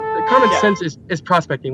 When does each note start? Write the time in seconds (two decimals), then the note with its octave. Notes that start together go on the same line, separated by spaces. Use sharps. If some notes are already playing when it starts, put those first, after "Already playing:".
Already playing: A4
0.28 C5